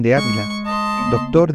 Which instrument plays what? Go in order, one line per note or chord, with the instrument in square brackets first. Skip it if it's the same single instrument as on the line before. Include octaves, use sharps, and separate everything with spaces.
[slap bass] G#3 [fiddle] C#6
[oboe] D#5 [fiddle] A5 C6
[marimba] C#3 A#3 B3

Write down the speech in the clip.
de Ávila, doctor